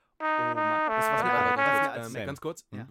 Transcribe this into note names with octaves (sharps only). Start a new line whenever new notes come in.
D#4
D#4
A3
B3
C#4